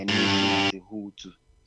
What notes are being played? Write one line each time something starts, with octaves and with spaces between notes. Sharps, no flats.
G2